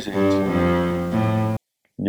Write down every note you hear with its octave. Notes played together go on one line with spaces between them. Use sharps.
G2
F2
A2